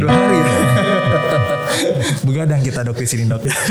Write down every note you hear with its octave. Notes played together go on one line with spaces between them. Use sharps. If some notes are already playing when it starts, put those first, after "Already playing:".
B3 D5 D#5